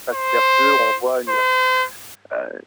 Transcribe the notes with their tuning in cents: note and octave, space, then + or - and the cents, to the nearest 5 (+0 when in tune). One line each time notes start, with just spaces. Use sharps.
C5 +5
C5 -35